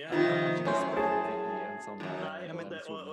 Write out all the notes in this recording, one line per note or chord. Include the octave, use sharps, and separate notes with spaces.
C3 D#3 F3 B3
F#2 A2 A3 C#4 C5
G#4 A5
F#2 A#2